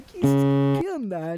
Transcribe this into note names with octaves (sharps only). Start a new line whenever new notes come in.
C#3